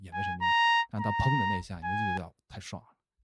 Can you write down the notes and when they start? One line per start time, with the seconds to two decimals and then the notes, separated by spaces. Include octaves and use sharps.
0.13 G#5
0.42 A#5
0.99 A#5
1.84 G#5